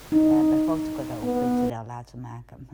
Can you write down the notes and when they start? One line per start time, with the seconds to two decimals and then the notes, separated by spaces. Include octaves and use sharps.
0.12 D#4
1.23 B3